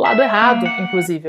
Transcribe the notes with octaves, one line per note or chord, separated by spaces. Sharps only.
E5
A#3
F#5